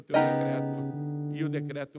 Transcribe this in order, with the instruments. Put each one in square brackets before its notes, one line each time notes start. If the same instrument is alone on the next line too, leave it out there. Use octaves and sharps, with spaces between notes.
[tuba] C#3 [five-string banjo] B3 D#4 G4 A#4 D#5
[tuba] D3